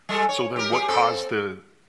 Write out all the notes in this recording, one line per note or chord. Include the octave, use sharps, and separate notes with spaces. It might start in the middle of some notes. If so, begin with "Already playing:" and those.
G3 G#3 A4
C#5
G4 A#4
G4 G#4
C4 A4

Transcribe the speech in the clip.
So then what caused the